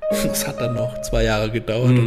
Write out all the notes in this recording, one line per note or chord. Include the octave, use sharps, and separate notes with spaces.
D#5
G#2 D#3 G#3 C#5
D#5